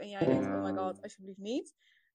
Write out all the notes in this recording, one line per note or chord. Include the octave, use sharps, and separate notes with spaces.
E3
C3
G2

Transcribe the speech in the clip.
En jij denkt, oh my god, alsjeblieft niet.